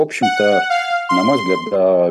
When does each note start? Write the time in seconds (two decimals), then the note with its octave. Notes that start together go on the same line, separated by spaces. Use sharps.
0.22 F#5
0.70 F5
1.09 C6